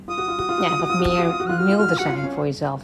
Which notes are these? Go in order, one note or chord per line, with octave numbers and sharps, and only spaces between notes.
F4 D#6
F#4
F4
F#4
F4
F#4
F4
F#4
F4
F#4
F4
F#4
F4
F#4
F4 F#6
F#4 F6
F4
F#4 F6
F4
F#4 F#5
F4
F5
C#4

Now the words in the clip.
ja, wat meer milder zijn voor jezelf.